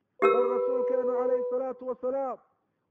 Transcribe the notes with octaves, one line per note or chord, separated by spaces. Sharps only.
G4 A#4 B4 E6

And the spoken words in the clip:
Bal rasuulkeenu calayhi salaatu wasalaam